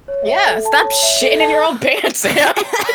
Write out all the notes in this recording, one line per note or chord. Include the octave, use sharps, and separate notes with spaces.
C#5
E5
A4
A5
C#5
E5
A4
A5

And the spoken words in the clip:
Yeah, stop shitting in your own pants, Sam.